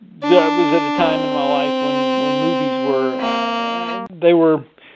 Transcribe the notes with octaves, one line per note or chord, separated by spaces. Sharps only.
D4
C4
A#3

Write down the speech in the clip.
that was at a time in my life when when movies were I, I, they were